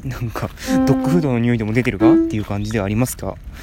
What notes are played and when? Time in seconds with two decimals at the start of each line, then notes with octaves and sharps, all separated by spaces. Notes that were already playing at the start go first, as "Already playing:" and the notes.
0.66 C4
2.00 E4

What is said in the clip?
なんか、ドッグフードの匂いでも出てるか？っていう感じではありますか？